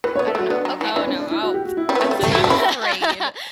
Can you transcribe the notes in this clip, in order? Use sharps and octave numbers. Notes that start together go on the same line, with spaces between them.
E3 B4
C#5
B3
A4
A3 F#4
B3 D4
F#3
E3
E3 D4
C#4
D4
E4
F#4
G4
F#4
E4
G3 C#4
B3
A3
C#4
G3
G4
A3
A3 F#4
D4
C#4 E4